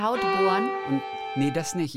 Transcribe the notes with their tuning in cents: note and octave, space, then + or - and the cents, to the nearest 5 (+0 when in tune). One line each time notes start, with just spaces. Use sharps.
G4 -20 B4 +0
A4 -20 G5 +0